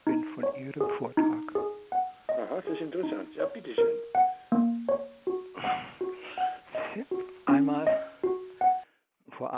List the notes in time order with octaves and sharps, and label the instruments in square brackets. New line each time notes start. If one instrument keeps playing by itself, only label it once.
[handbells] D#4
C#5
G#4
D#4
G#4
F#5
D#5
G#4
D#4
C#5
A#4
F#5
A#3
C#5
F#4
F#5
F#4
F#5
D#5
F#4
C#4
D#5
F#4
F#5